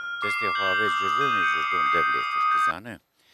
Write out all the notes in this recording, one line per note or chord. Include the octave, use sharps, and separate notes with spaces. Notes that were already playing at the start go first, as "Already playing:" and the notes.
Already playing: F6
D6 C7
G6 F#7
F#7
D#6
F7
G6 D#7
C#7
D#6
C7
G6 C7
D#6
G6